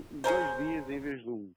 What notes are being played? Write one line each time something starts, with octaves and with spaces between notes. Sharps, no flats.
C#4 G#4 A#4 C5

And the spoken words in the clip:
dois dias em vez de um.